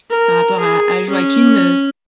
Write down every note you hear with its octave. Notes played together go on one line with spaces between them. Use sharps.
A#4
G#4
C#4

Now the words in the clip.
par rapport à, Joaquin.